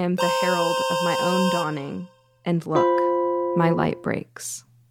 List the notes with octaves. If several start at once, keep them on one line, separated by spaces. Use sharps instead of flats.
C5 A#5 C6
F4 C5 B5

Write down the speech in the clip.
am the herald of my own dawning. And look, my light breaks."